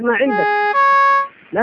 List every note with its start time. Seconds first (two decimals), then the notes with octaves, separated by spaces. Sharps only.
0.27 G#4
0.74 C#5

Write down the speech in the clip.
ما عندك. لا